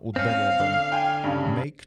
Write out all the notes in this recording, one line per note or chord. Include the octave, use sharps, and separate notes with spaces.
C4 C#4 F5 F6
D3
G5 G#5
G2 C#3